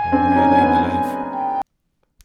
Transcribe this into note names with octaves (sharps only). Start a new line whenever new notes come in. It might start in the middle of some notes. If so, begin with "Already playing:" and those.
Already playing: G#5
C4 D4
D4
C#4 D#4
B3 C#4
G5